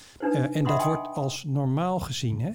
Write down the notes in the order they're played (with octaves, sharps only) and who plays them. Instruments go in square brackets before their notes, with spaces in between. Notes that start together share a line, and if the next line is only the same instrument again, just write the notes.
[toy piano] D4 D#4 B4 C5
D#5 E5 F#5 B5 C6 D#6
D#5 G5 G#5 C6 D#6